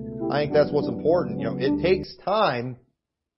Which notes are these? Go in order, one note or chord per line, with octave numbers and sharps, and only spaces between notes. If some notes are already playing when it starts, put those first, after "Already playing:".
Already playing: C#2 B2 A3
E4 G4
F#2 E3 G3 B3 D4 F#4
D4
C#2 C#3 F#3 B3 D4
C#4
D2 D3 G3 D4